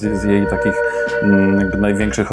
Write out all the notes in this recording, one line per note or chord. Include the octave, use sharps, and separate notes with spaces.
A#4 D5 F#6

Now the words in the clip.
z jej takich mm, jakby największych